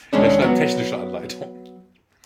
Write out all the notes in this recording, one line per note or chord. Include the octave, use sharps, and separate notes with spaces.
D#2 G#3 C#4 D4
F#3 B3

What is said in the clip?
er schreibt technische Anleitungen.